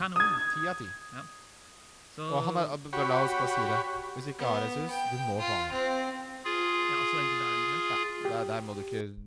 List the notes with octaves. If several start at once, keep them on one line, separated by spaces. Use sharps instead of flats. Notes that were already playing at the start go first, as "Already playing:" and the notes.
D#6 G#6
F#4 G4 C#5 B5
B3
G5
F4
C4
F4 G#4
G4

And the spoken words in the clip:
kanon. Ti av ti. Så Og han er, la oss bare si det. Hvis du ikke har Jesus, du må få han inn. Ja, så enkelt er det egentlig. Ja, Ja. Der, der må du ikke